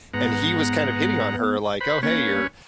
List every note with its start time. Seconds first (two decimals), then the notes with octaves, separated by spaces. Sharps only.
0.14 G#2 B3 F#5 A#5
1.81 B4 C5 B5
2.03 A#3 C#4 B4 C#5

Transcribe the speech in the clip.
and he was kind of hitting on her like oh hey your